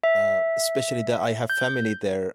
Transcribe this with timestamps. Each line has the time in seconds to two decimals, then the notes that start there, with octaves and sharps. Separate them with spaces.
0.04 E5
1.50 G6